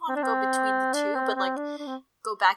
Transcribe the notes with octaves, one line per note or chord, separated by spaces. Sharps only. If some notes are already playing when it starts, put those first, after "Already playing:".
C4
D4
C4
D4
C4
C4
D4
D4
C4